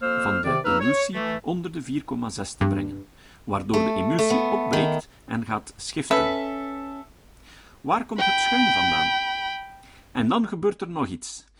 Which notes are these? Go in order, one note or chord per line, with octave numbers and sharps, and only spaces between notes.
F2 A#3 C5 E6 F6
C3 D#3 D5
C#2 A#3 D#4 B4 E6 F6
C#5
E3 A3
G2
A3
A3
B3
D#3
C#4 A4 B4 E5
G5 B5